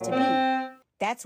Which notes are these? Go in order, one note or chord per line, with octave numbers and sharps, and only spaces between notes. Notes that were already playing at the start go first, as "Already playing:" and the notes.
Already playing: A#2 F#3
C4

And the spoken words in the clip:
to be. That's